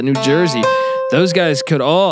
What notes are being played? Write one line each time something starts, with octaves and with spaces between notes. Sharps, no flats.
A3
C5